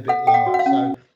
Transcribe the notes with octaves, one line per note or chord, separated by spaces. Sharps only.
A4 F#5
A4 G5
F#5
F#4
F#5
F5
C#4